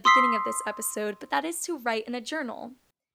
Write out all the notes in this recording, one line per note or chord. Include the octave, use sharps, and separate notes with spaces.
C6 D#6 E6 B6 C7